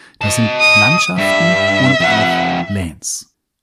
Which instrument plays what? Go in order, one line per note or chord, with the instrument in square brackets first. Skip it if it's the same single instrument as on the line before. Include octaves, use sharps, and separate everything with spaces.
[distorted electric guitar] D#5 A5
[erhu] D#6
[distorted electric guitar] G2 [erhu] E5
[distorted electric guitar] F2 F#5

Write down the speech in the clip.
Das sind Landschaften und auch Lands.